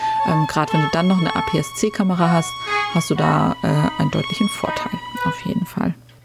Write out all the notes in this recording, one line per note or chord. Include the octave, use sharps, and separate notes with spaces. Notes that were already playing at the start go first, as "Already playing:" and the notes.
Already playing: A5
C#5
A4 C#6
A4
F#4 C#6
G#4
F#4 B5
D#4 B5
C#6
D#4 B5
B4